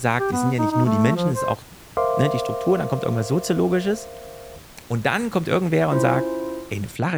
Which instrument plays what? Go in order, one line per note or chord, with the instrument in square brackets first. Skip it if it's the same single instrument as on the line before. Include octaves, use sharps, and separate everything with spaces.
[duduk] G4
B3
D#4
D#4
A3
F3
C5
[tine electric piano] A#4 C5 E5 F5 C6 D6
[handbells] C#4 E4 F4 C5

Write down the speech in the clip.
sagt, es sind ja nicht nur die Menschen, es ist auch ne, die Struktur. Dann kommt irgendwas Soziologisches. Und dann kommt irgendwer und sagt, ey, eine flache